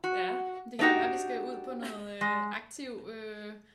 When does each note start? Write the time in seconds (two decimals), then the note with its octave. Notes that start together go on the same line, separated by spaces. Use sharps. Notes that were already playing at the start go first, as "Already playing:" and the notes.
0.04 F#4
0.79 A3 D4 D#4 F#4 G4
2.21 G#3